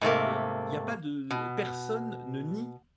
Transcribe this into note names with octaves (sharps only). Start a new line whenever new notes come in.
G#2 C3 A3 A#3
B2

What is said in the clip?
il n'y a pas de personne ne nie